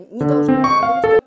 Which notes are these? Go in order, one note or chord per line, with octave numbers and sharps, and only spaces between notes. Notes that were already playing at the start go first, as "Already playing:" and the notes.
D3
C4
C#6
F5
A4